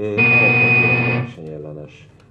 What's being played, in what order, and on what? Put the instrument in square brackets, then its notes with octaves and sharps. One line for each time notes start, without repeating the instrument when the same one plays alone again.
[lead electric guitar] B2 A#3 [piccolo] D#7